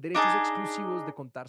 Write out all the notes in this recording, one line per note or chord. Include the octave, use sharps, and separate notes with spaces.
D4 D#4 G#4 A5